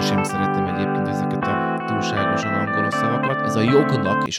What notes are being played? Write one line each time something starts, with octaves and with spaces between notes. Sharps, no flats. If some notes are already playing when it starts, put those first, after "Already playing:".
Already playing: D3 G3 B3
A4
G4
D3 G3 B3
E3 A3 C4 F#4
F#4
E3 A3 C4 D5
E5
D5
D3 A3 C4 D5
C5
D5
D3 A3 C4 E5
C5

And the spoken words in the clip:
sem szeretem egyébként ezeket a túlságosan angolos szavakat. Ez a jognak és